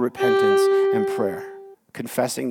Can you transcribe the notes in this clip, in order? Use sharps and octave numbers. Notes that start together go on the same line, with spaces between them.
G4